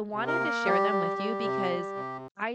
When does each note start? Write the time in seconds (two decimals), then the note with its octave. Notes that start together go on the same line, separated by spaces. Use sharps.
0.14 C3
0.27 A#4
0.40 A#3
0.66 G3 G4
0.92 G3
1.18 G3
1.44 C3
1.70 G3
1.96 C3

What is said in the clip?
wanted to share them with you because I